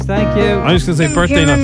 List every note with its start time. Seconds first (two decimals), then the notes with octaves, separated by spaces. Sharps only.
0.16 A#2 D#4
0.41 A#3